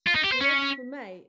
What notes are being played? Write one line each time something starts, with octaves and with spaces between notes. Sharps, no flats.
F4
D#4
G4
C5
C#4